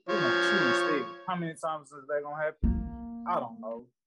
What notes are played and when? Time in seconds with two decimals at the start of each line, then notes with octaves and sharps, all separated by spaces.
0.09 F3 C#5
2.64 A#3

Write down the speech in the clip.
we want you instead. How many times is that gonna happen? I don't know.